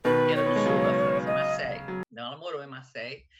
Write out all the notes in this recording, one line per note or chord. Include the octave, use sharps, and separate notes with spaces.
B2 D#3 B4
C#5
B3
G#3
C#3 F#3
D#5
F#3